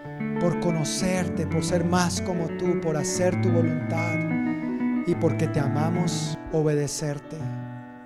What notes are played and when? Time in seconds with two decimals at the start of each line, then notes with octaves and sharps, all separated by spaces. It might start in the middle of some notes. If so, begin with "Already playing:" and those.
0.20 A3
0.36 A4
0.53 A3
0.69 E4
0.85 A3
1.01 A3
1.18 F#2
1.35 F#2
1.51 E3
1.68 F#2
1.84 F#2
2.00 F#2
2.17 A3
2.33 F#3
2.49 F#3
2.66 F#3
2.82 F#3
2.99 F#3
3.15 A2
3.32 A2
3.48 B3
3.64 D#4
3.81 A2
3.97 D#4
4.14 E3
4.31 B3
4.46 D#4
4.63 B3
4.80 B3
4.96 D#4
5.12 A2
5.29 E4
5.46 E4
5.62 A2
5.78 A3
5.95 E3
6.11 D#3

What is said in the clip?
por conocerte, por ser más como tú, por hacer tu voluntad y porque te amamos obedecerte.